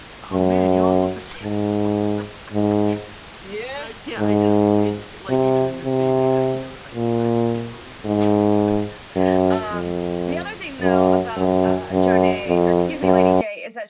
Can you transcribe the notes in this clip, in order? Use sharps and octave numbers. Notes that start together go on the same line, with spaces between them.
F#2
G#2
G#2
G#2
C3
C3
A#2
G#2
F#2
F2
F#2
F#2
F#2
F2
F#2